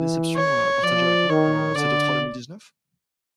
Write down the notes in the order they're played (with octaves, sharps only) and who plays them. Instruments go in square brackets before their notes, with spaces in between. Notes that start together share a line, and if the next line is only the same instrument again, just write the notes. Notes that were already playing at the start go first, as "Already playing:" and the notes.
Already playing: [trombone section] E3
[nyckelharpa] C#5
[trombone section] F3 [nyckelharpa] D5
[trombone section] D#3 [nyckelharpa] C#5
[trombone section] D3 [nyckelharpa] D5